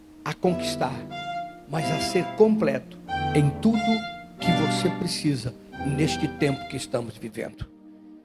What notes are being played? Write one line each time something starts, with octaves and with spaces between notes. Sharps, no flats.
F2 D3 G3 B3 E4 E5
F5
B2 G3 C4 E4 F5
E2 D3 A3 G5
F5
B2 G3 D4 F5
E2 C3 G3 G5
G5
F5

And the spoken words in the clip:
a conquistar, mas a ser completo em tudo que você precisa neste tempo que estamos vivendo.